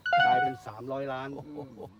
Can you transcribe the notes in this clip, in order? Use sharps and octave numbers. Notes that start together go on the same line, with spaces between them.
F#6
F5
F#5